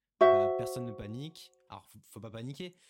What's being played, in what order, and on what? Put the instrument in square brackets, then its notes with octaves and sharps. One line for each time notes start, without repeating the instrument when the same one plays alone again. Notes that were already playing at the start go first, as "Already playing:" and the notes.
[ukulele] F#4 C5 E5